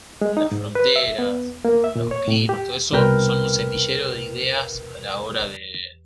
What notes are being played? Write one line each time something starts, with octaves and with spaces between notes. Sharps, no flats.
G#3
D#4
G#2
B4
E5
B3
A#3
E5
A#2
C#5
A2
G4
C2 B2 A#4 B4 G5 F6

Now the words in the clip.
las fronteras, los climas, todo eso son un semillero de ideas a la hora de,